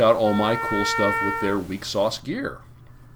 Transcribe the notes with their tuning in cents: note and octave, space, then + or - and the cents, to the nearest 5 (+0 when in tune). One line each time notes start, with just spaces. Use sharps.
A#4 -35